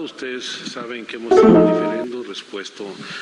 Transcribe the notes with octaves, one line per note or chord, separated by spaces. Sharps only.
F#4
A4
A3
F3
D#4